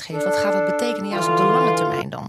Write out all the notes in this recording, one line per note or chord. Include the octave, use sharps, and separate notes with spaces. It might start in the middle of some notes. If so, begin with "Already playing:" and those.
D4 A4
D3 E3 F4